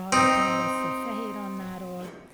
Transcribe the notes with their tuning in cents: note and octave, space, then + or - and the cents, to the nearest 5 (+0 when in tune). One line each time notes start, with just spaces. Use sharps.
C4 +0 D#4 +0